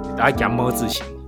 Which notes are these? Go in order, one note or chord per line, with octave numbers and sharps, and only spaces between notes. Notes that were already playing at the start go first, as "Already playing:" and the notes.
Already playing: D3 G3 C4
D3 G3 A#3 E4 G4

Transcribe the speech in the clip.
大家行么字形，